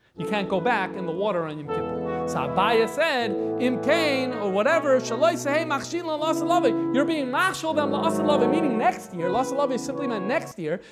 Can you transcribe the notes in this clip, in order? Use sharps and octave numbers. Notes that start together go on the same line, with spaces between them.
F#2 E3 A3 A4
B4
B4
E2 C#3 G#3 B3 A4
F#4
E4
A2 E3 B3
C#4
D#4
B2 A3 C#4
D#4
D#4
C#3 E3 B3 E4
G#2 D#3 F#3 A3
C#3 E3 B3 B4
C#5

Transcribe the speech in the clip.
You can't go back in the water on Yom Kippur. So Abaye said, Im Kain, or whatever. You're being machshil them la'asad meaning next year. La'asad simply meant next year.